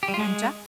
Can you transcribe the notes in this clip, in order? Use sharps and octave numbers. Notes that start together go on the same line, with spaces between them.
G4
G3
F4
G#3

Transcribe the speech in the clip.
यांच्या